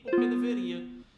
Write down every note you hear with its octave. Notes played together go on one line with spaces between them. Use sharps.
C5
F4
B3